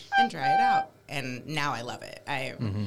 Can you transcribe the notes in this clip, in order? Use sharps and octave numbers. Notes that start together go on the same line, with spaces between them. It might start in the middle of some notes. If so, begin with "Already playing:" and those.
G5
G5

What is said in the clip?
and try it out." And now I love it. I